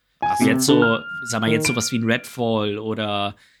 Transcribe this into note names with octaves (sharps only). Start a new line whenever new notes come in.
G#5
C3
D3
F6
D#3
D7